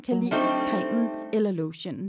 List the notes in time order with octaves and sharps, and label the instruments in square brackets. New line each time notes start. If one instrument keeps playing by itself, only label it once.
[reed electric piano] F#3
[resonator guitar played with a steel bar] G3 A3 C4 [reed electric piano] D4 D#4 C5